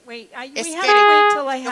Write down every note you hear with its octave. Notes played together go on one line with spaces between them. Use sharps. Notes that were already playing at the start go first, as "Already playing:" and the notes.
G#4